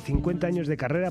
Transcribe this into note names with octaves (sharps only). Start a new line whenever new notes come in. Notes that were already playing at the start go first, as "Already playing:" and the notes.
D3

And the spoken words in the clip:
50 años de carrera